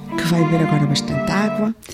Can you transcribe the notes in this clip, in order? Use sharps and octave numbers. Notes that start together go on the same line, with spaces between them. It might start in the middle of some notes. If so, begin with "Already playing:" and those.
Already playing: D3 G3 A#3
E4
F4
E5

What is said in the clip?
que vai beber agora bastante água